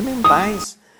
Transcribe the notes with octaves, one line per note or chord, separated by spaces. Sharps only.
D#6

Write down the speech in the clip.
mentais,